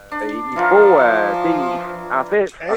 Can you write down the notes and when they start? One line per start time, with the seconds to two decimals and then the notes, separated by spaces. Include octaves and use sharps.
0.12 D4
0.56 E3 F3 F4 A#4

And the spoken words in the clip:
il faut, euh, en fait,